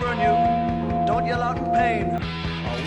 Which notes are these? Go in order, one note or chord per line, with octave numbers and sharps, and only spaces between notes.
A#2 F3 A#3 A#5
F#2 F3 G#3
A#2 F3 A#3 G#5
D#5
F5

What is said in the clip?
burn you, don't yell out in pain. I